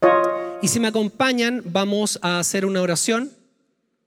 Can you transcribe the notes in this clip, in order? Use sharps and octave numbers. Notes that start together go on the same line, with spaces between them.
F4 C#5 D#5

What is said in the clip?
Y si me acompañan, vamos a hacer una oración